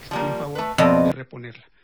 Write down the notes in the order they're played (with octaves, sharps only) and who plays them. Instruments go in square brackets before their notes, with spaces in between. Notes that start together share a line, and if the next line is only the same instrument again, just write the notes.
[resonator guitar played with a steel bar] F3 G3 A#3
A3 B4
[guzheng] F2 B2 [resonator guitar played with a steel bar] A#3 D5 D#5